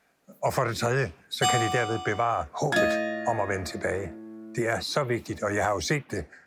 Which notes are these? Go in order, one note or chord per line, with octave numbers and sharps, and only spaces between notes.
F#5 D6 D#6
A2 F4 D#5 G#6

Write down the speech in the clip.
Og for det tredje, så kan de derved bevare håbet om at vende tilbage. Det er så vigtigt, og jeg har jo set det.